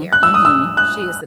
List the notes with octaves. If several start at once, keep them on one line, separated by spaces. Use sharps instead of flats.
F#6
E6
D#6
E6
F#6